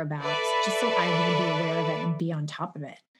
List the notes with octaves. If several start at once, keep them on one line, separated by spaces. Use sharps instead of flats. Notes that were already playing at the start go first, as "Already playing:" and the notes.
A4 B4 D5 E5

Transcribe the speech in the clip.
about just so i can be aware of it and be on top of it